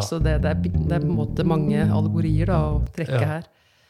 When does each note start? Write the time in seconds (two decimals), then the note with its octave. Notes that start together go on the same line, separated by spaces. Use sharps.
0.21 B1
0.39 F2
0.74 D#2
0.87 D3
1.13 A2
1.29 D#1
1.42 F#3
1.68 G#3
1.83 G#2
2.28 G#1
2.53 D2
2.71 A#1